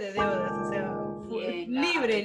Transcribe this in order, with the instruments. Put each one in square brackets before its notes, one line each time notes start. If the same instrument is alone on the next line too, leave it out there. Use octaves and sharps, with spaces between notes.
[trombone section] C#2 A#2 D#3 [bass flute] G#3 [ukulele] A4 [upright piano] G#5 D6 G6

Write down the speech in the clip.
de deudas, o sea, libre,